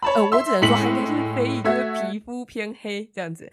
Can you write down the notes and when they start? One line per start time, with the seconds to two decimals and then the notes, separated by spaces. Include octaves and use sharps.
0.02 C#5 A5 B5
0.32 E5 C6 E6
0.62 A2 G#3 B6 C#7 F#7
1.64 A3 F#4 E5 G#6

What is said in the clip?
呃，我只能说他应该是非裔，就是皮肤偏黑这样子。